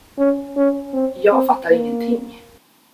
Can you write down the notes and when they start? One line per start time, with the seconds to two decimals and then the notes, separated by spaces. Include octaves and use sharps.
0.18 C#4
0.57 C#4
0.93 C4
1.32 C4
1.70 A#3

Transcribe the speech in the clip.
jag fattar ingenting.